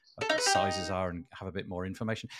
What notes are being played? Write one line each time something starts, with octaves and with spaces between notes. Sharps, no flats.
A4
D#4
B4
G4
D#4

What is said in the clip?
uh, uh, sizes are and have a bit more information.